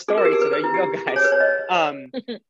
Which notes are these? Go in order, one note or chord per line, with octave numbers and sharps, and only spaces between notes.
G#4
A#4
G4
G#4
B4
B4
E4
G4
G#4
C#5
B4
C#5
D#5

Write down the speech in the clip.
story so there you go guys um